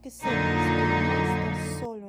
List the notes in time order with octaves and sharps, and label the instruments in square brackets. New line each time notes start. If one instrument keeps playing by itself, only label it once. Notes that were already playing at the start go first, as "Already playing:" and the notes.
[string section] F2 A#2 D3 F#3 D#4